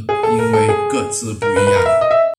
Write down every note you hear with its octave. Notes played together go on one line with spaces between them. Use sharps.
G#4
A4
A#4
A4
G#4
A#4
B4
B4
A#4
E5
D#5
E5